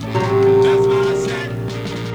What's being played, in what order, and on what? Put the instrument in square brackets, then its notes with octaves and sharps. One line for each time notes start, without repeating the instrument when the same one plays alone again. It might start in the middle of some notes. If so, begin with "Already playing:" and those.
[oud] C3 F#3